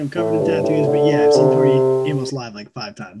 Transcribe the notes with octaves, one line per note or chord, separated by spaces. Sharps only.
A2
G2
A2
D3
D3
C3